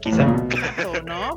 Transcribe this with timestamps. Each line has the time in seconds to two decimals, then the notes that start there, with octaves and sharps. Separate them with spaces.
0.06 A2
0.13 E2
0.20 C#3
0.27 A#2
0.34 B2